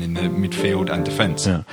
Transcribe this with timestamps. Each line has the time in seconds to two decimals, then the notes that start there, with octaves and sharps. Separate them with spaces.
0.16 G2 F3
0.57 G3 D4 A4 C5
0.97 G2 D3